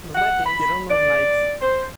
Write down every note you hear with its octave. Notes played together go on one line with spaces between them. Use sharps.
F#5
B5
D5
C5